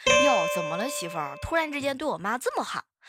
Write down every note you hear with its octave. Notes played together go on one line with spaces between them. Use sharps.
C5 D5